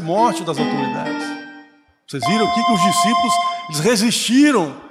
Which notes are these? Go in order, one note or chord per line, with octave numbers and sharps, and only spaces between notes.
E4
G#3 B3 C4
A5
D4 A#4
G5
F5 C6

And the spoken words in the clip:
morte das autoridades. Vocês viram aqui que os discípulos eles resistiram